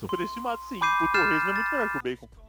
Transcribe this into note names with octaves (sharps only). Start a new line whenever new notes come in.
C6
G#5 B5 D6 G6 C7 D#7
F6 G6 A6 C7 E7
A6